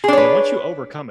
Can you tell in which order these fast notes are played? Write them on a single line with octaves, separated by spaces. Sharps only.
G#4 D4 C#5 B4